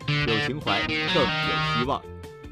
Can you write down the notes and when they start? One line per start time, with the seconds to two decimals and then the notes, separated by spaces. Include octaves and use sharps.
0.08 D3
0.28 D3
0.68 D#3
0.89 D#3
1.08 F#3
1.28 D#3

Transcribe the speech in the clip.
有情怀，更有希望。